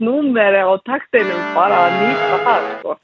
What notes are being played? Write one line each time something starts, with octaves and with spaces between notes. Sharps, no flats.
G3 A3 D4
C#3 A3 G#4 F5
G#1 D#3 E3
A2 B3